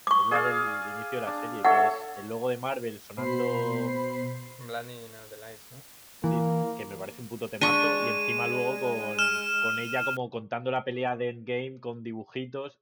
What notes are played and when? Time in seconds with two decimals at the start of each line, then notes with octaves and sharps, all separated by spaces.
0.07 C#6 D6
0.31 G#4 D5 F5
1.27 D4
1.65 A4 C#5 E5 F#5
3.18 B2 C5 B5 C7
6.24 E3 A#3
7.61 G#3 D4 C#6 D#7
9.19 F6 E7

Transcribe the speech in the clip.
es la del inicio de la serie, que es el logo de Marvel sonando. Blinding the Lights, ¿no? Sí, que me parece un puto temazo. Y encima luego con, con ella como contando la pelea de Endgame con dibujitos.